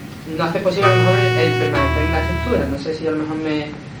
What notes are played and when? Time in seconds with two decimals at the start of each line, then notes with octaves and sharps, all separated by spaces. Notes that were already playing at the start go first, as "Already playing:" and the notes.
0.82 A#2 F#4 D#6
1.75 D#2 E4 C#6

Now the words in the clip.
no hace posible a lo mejor el, permanecer en una estructura. No sé si a lo mejor me,